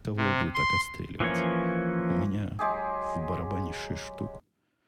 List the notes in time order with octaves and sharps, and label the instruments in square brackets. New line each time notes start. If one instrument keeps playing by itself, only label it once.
[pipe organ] C3
C6
[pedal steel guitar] E3 F3 A#3 C#4 C#5
[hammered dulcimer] F#3 G#3 G4 G#4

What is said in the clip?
кого я буду так отстреливаться? У меня в барабане 6 штук.